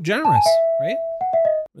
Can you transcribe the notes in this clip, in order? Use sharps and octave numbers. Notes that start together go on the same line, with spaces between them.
A5
G#5
E5
F#5
E5
D#5